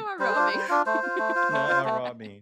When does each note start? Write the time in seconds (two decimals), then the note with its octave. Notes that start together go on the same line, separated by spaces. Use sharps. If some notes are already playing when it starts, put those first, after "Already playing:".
0.19 G3 C5
0.35 D4 F4
0.52 G3
0.69 D4 F4
0.86 A3 C5
1.03 F4
1.19 A3
1.35 F4
1.52 A3
1.68 F4
1.84 A3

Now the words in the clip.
ou a Robin? Não, a Robin.